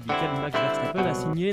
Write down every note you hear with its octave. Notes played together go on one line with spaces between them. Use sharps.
D3 G3 C4 E4 F#5
D3 G3 C4 E4 E5
C2 B2 F#3 F#5